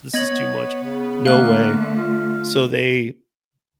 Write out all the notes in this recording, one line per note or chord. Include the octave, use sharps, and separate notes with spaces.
B3 C#5 D#5 G#6 F#7
C#3
D3 A3 A#3 F5 F#6
F4